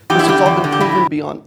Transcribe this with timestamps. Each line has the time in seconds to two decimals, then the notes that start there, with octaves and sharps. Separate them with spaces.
0.10 E2 G4
0.19 E4
0.28 D3 G4
0.46 E2
0.64 D3
0.72 G4
0.81 A2 E4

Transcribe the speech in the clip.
this has all been proven beyond